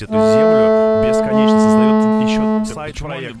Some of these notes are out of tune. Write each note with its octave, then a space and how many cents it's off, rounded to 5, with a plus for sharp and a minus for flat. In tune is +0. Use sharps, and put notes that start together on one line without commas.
A3 -5
A3 -25